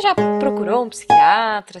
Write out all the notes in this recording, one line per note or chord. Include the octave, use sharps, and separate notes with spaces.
G#3
G#5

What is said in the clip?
já procurou um psiquiatra?